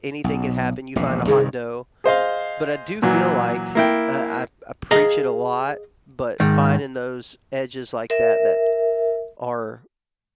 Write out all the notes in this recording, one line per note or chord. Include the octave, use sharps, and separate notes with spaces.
B1
E1 A#1 C3
C2 G2 D#3 G#4
G#4 C5 D#5 F5
A#2 E3 F#3
A#3 E4 G5
G#4 D#5 F5 A#5
G#2 D#3
A#4 E5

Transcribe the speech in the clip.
Anything can happen. You find a hot doe, but I do feel like uh, I I preach it a lot. But finding those edges like that that are